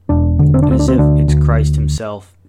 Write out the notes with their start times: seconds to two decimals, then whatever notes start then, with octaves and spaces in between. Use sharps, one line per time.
0.09 E1 D4
0.39 D3
0.54 C4
0.62 D4
0.69 D2 C4
0.79 D4
0.88 C4
0.98 D2 D4
1.28 D2